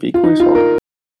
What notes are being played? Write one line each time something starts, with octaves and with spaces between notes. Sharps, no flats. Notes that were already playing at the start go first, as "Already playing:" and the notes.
F4
D#4
F4
A#4